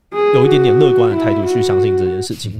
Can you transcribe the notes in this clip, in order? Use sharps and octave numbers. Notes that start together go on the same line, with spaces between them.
G#4
F#4
E4
F#4